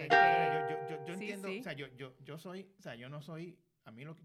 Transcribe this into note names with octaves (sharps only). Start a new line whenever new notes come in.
G4 A#4 F5